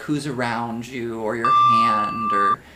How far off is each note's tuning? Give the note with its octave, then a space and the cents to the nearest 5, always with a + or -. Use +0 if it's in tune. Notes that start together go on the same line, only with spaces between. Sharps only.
D6 +10